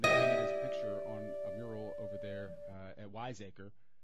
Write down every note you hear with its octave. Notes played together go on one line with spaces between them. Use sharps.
E4 G4 D5 D#5